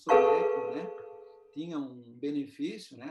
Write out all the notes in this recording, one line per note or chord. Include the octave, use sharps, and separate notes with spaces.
G#4 A4 B4 F5 A5 C#6